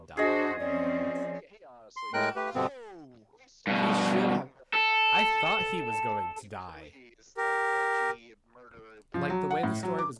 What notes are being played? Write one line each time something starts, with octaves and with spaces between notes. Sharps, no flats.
D4 F#4 G#4 C5 D#5
F3 C4 C#4 D5
C6
A2 G#3 A#4 G5 F#6
A3 G4 B4
G2 B2 D3 B3 C4
G2 B2
A4
G4 A#4
F3
F#3
F#5
A2
F#3
D6